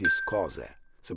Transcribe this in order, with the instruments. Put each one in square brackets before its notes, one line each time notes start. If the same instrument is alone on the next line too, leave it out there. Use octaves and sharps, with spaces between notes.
[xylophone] G6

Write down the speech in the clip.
iz koze. Se